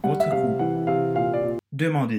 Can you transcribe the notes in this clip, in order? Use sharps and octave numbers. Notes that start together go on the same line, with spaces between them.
G3 F#5
E5
C3 F5
E3 F#5
C3 F5
A#2 F5
D5
A#2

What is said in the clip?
votre couple, demandez